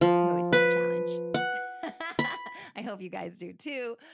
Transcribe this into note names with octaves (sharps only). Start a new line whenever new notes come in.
F3
B4
F#5
B5